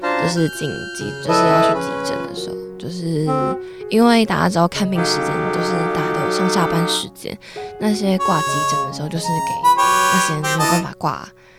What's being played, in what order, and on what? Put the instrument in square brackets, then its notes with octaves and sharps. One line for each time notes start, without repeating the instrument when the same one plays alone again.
[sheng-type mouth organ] D4 F4 C5 F5 A5 A#5
F6 G6
E4 A4 B4 D#5 E5
C#4 B4
[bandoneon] C4
[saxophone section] F#3 D#4 G4 A4 F5
[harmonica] C#5
A#5
B4 B5
G4 B4 C#5
C4 G4
E3 D#5 A5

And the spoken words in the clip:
就是紧急，就是要去急诊的时候，就是因为大家知道看病时间都是大家都有上下班时间，那些挂急诊的时候就是给那些没有办法挂